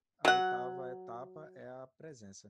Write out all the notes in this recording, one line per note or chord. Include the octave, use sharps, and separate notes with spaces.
F#3 F#5